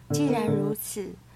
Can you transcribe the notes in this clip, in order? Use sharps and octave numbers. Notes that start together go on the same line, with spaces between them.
D3
A#3
D3